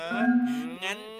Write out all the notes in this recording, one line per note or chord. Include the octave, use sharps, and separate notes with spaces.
A#3
B3